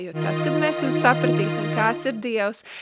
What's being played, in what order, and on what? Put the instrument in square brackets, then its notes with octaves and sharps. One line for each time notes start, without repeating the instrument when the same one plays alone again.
[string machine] D#3 F4 D#5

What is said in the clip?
Jo tad, kad mēs sapratīsim, kāds ir Dievs,